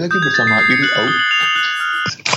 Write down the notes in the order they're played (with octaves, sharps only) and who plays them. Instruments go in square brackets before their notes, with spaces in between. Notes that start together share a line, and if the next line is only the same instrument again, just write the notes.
[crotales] D#6 G6
G#6
G6 A6
C7
D#6 C7
C#7
F#6 F#7
F#7
D#6 G7
F#7
F#6 F7
F#6
F6